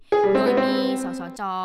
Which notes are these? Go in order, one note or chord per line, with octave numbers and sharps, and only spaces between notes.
G#4
G3
C4
B3
C4